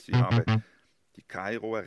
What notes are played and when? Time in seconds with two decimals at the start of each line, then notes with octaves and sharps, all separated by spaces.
0.13 B2
0.31 A#2
0.48 A2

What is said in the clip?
Sie habe die Kairoer